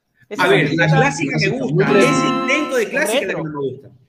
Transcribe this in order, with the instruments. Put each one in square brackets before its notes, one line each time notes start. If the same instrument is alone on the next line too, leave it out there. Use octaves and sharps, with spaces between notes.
[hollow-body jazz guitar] A#3 C#4 G#5 [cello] C4 F4 [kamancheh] C6 E6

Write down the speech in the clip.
Esa a ver, la clásica me gusta. Ese intento de clásica no me gusta.